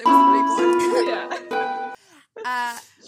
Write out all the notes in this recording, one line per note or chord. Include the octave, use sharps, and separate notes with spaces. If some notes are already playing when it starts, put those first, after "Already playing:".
C#4 E4 B5
F4 B4
D#5
B4 G5